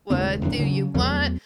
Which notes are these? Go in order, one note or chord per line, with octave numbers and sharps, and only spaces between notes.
D#1 G#2 C#3 C4
C#2 A2 D4
C#3 F#3
E2 F#3 A3 C4